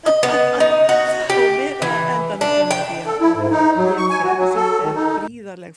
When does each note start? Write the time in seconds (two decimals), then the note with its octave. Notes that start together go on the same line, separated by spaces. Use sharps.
0.06 D#5
0.23 B3
0.60 D#4
0.89 F#4
1.30 G4
1.82 E3
2.41 D4
2.71 G5
3.06 A4
3.20 E4
3.34 G#2
3.51 D#4
3.77 F#3
3.97 C#6
4.10 G#5
4.24 F#4
4.37 F#3
4.56 A4
4.83 D#3
4.95 D#4